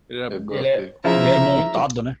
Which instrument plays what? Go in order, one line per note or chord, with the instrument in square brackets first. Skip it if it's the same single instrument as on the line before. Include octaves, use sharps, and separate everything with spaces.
[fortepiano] C#3 F3 E4 [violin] E5 A#5